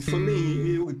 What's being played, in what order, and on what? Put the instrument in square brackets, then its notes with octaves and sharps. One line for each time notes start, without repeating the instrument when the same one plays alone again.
[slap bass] D3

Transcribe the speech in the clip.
falou, nem eu